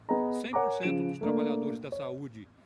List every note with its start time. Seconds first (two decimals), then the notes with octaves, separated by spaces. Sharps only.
0.09 B3 G#4 D#5 A#5
0.53 A#4 C#5 F#5 G#5 A#5 D6
0.83 C#3 F3 D7 E7
1.21 A3 A#3 D4
1.92 C#5